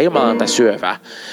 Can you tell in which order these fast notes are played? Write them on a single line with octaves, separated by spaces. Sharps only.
A3 B4 A#3 D4